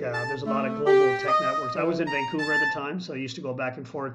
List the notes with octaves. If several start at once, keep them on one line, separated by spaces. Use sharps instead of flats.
A5
A3
G4
D#5
E3
A#5
A5